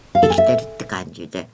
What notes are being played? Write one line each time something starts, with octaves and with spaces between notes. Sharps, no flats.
F5
A4
G#5
E5